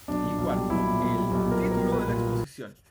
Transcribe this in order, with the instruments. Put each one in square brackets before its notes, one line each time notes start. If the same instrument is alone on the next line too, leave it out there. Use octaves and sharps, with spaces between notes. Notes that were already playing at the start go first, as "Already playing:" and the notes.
[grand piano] B1 D4
A#2
B1
G3
B1 E4
A#2
B1
G3
B1 G4
A#2 A#4
B1
A#4
G3
B1 B4
A#2